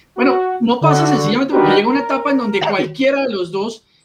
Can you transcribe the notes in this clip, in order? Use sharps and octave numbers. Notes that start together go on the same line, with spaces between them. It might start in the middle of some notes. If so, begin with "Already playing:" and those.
F#4
D3 F#4
D4 D#4 F#4 G4 A#4 B4
A#4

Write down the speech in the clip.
Bueno, no pasa sencillamente porque llega una etapa en donde cualquiera de los dos